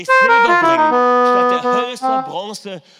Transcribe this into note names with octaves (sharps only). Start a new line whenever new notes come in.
C5
A#4
F4
E4
D#4
B3
B3
C4